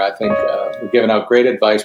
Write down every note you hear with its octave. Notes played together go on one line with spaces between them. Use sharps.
D#5
C#5
D#5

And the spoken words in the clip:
I think uh, we're giving out great advice.